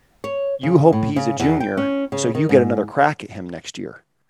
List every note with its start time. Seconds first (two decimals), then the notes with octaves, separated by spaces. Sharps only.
0.24 C#5
0.63 C#3
0.93 A2
1.16 C#3
1.40 E2
1.60 G5
1.77 C#4
2.12 C#3
2.35 D#3
2.49 G#2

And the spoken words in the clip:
you hope he's a junior so you get another crack at him next year."